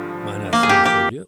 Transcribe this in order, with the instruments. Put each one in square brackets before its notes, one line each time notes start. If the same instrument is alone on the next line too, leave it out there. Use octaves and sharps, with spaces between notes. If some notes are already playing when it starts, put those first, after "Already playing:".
Already playing: [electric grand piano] G#1 G2 D3 F3
[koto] A#3
G#4
G4
G4